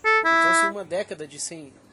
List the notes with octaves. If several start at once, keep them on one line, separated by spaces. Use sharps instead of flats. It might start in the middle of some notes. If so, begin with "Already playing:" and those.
A4
E4